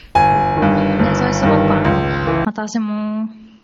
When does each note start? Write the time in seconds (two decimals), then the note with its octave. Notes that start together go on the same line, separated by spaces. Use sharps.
0.15 G1 G#5
0.57 D#3
0.62 G2
0.99 G1
1.42 G2 D#3
1.85 C#2
2.27 E3